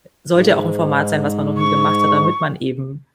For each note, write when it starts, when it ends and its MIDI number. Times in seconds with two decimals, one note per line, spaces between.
0.31 2.29 44
1.57 2.44 85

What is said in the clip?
sollte ja auch ein Format sein, was man noch nie gemacht hat, damit man eben